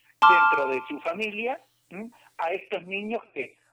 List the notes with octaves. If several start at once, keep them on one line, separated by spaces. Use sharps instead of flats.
A5 C6 D6 F6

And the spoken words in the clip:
dentro de su familia a estos niños que